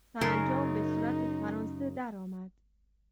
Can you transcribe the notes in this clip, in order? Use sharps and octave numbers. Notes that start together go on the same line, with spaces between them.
F#2 C#3 D#4 A#4 C6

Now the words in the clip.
سرانجام به صورت فرانسه درآمد.